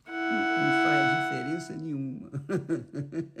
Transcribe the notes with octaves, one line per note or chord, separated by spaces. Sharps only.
E4 F#5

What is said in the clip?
não, não faz diferença nenhuma.